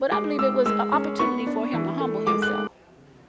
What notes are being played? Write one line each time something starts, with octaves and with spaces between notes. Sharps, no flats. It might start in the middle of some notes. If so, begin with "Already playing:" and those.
G#3 D6
G#3 E6
G#3 E6
C#4
B3 C#6
D4
E3
A3
G#3 D6
F#6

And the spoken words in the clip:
But I believe it was an opportunity for him to humble himself.